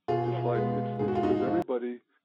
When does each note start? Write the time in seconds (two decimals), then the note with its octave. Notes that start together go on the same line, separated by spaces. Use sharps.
0.08 B2 F4 G#4
0.55 G#3 B3
0.99 G#2 G#4
1.08 F#4
1.15 F4
1.23 D#4 F#4
1.46 F3